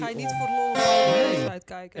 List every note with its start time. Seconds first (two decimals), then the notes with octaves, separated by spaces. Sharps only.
0.24 G5
0.75 A3 C4 F5
1.08 D#4